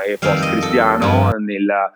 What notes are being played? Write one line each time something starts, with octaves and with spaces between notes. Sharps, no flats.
F2 D#3 G3 F5
D#5
A4
G2 F3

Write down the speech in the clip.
e post-cristiano nel,